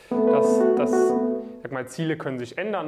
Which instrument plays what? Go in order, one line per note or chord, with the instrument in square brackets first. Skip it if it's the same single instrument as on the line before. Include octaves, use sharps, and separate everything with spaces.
[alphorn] A3 [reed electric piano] B3
[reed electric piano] B4
B3
F#4
[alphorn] A3 [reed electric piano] B3
[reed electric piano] F#4
B3